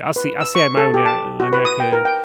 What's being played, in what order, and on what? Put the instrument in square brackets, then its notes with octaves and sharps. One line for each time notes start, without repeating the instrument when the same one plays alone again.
[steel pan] B4
E6
C#6
A4
G4
A5
F#4
B4
D#6
G5
A#4
G5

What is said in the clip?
Asi, asi aj majú nejaké